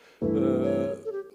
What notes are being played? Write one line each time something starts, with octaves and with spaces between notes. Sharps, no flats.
G2 E3 A3 E4
C#5
A4
G4